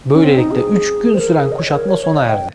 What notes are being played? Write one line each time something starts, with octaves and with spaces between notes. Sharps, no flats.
C#4
C4
D#4
G#4
C5
A#4
G#4
D#5
C#5
A#4
C#5
C#5
D#5
G5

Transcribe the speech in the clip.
Böylelikle 3 gün süren kuşatma sona erdi.